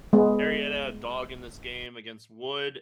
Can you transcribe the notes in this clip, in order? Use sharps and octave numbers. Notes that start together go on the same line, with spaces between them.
G#3 B3